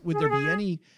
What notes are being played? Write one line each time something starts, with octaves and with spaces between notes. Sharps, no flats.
G#4
A4
G#4